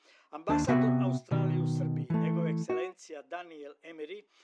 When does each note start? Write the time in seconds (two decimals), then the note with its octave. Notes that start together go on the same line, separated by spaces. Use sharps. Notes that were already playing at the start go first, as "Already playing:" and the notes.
0.49 D#2 D4 C5 A5
0.68 C3 B3 F#4 E5 B5
1.31 B2 D#3
2.10 E3 A3
2.70 F#4